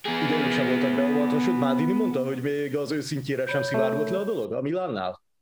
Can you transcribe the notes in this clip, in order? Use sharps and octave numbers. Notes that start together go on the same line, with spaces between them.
B3 G#4
C#5 B5 G6
A3